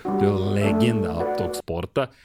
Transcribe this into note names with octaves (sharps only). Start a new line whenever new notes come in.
G3 D4 F#4
A3 D4 A4 E5
F#4 B4 D5 F#5